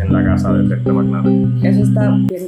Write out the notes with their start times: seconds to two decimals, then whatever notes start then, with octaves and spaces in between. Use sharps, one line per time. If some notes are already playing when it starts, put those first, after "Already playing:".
Already playing: F2
0.08 C3 G3 B3 D4
0.27 F2
0.47 C3 G3 B3 D4
0.66 B2
0.86 G3 C4 G4
1.05 B2
1.24 G3 C4 G4
1.44 B2
1.62 G3 C4
1.82 B2
2.01 G3 C4